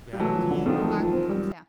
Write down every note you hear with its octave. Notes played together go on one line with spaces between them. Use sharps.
G3
E3 F#3 A3
F3
D3
F2 D#3 F3
A3
F3
C4
G3